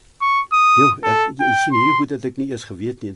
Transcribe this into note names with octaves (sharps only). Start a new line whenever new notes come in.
C#6
D#6
A4
G5
C6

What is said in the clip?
Jo, ek, jy sien hierdie goed dat ek nie eers geweet nie.